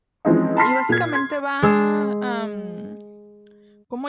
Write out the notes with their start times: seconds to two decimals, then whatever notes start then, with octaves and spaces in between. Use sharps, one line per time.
0.25 E3 F3 G#3 C4 C#4 D#4
0.57 A5 B5 C6 F6 B6 C7
0.89 A#2 G#6
1.13 C6 G#6
1.62 G#3 E6